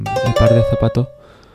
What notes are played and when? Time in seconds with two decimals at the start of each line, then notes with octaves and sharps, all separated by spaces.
0.06 G4
0.16 C5
0.26 F4
0.36 D5
0.46 C#5